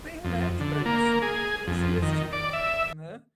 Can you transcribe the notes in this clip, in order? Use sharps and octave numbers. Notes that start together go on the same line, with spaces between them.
F2
D3
A#3
G#4
F2
D#3
D5
E5